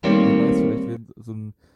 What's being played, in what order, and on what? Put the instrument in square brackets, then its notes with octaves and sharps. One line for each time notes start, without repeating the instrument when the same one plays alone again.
[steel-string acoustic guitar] D#3 G3 A3 A#3 C4 C#5